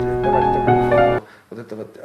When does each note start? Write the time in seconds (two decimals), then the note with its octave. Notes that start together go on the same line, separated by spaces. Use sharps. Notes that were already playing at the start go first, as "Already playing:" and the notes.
Already playing: B2
0.23 G#3 G#5
0.33 A5
0.42 G#5
0.67 B2 F#5
0.91 D5
0.98 F5